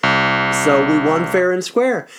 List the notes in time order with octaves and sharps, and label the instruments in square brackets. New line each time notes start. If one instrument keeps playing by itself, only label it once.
[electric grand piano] C2